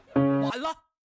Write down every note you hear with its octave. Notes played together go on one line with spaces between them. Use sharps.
C#3 C#4